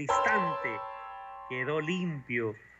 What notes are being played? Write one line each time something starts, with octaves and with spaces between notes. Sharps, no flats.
C#5 G5 A5 B5 C6 E6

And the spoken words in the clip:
instante quedó limpio